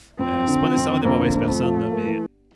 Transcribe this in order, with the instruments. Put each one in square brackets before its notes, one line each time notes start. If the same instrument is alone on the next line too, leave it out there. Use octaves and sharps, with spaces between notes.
[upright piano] F2 [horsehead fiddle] C4
[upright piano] F3
D3
F3
F2
D3
[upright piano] F2 [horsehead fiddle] A#3
[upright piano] D3
F2
[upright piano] F2 [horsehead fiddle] A3
[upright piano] F3
F3
A#3
E3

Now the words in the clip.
Euh, c'est pas nécessairement des mauvaises personnes, là, mais